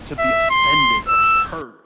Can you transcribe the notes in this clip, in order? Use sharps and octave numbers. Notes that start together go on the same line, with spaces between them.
E5
C6
E6